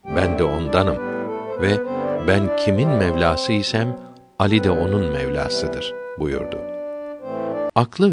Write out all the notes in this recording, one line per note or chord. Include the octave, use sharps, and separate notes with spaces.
F#2 D3 A3 C4 G4 G5
E4 E5
D4 D5
A2 G3 B3 B4
A3 A4
C5
B3 B4
G2 D3 G3 B3 C4 C5
D5
E4 E5
D4 D5
C3 G3 C4 C5
D5
C4 C5
B2 F#3 C4
A4
D2 D3 F#3 B3 C4 B4
C3 E3 G3 B3
F#2 F#3 B3 D4 D5
A2 E3 A3 C4 C5
D4 D5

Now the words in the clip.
ben de ondanım ve ben kimin Mevlası isem Ali de onun Mevlasıdır buyurdu. Aklı